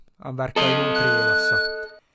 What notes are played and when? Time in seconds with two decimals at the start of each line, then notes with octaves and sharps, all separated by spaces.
0.56 A4 D#5
0.95 F#6